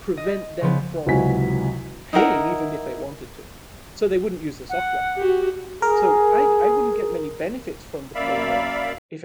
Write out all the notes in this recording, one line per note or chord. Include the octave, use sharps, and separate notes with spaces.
D#5
C#3 F3 B3
C#2 C3 E3 F#3 G#5 B6
D#4 E4 A#4 F#5
F#5
F#4 G4
G#4 A#4
F#2 A#3 D5 E5 F5 B5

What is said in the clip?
prevent them from paying even if they wanted to. So they wouldn't use the software. So I I wouldn't get many benefits from the payment, if